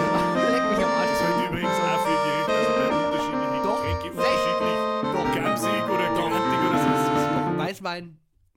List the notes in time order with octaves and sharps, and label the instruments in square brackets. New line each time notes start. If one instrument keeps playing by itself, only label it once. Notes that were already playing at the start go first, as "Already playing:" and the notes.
Already playing: [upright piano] D#3 F3 G3 A3 [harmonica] A#4 D5
[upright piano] F3
[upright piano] C4 [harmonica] C5 D#5
[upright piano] C4
A3
[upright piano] A#3 [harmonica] A#4 D5
[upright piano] A3
F3
[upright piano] G3 [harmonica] A4 C5
[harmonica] A#4 D5
[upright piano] A3 [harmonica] C5 D#5
[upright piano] A#3
C4
[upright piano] D4 [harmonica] A#4 D5
[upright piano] D4
[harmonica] A#4 D5
[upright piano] D4
[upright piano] C4 [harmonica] A#4 D5
[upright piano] A#3 [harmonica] C5 D#5
[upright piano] A3 [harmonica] C5 D#5
[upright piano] D3 [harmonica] A4 C5
[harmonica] G4 A#4
[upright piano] C3 [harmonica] G4 A#4
[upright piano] A#2 [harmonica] D#5
[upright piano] A2 [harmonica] C5 D#5
[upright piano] A2
[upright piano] A2 [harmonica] A#4 D5
[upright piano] A2
[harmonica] A#4
[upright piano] A2 [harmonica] A4 C5
[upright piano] C3
D#3
[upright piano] D3 [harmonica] F4 A4
[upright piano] C3
D3
D3
D#3
D3
F3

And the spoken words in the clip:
Leck mich am Arsch. Das halte ich übrigens auch für Gericht, also bei unterschiedlichen Doch, Getränke safe. unterschiedlich Doch. gamsig oder Doch. grantig oder sonst was wird. Doch, Weißwein,